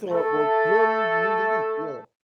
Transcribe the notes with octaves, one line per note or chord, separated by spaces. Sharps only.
A3 A4